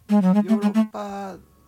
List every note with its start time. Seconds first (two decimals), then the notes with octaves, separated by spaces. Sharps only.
0.09 G#3
0.22 F#3
0.34 G#3
0.48 A3
0.62 G#3
0.74 A3